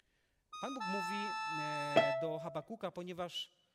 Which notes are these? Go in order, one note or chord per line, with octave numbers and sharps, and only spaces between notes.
D#6
A5 E6
E5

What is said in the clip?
Pan Bóg mówi e, do Habakuka, ponieważ